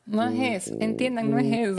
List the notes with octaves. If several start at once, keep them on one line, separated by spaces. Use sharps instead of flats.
A2
A1
C#3